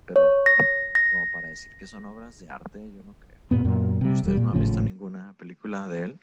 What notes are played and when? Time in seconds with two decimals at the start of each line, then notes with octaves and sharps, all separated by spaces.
0.16 C#5
0.46 A#6
0.95 A#6
3.51 G2 A#2 B3
3.65 F#2 A#2
4.01 C3 G3
4.23 E1 G3
4.37 A#2
4.53 G#1 A2 C#3 F3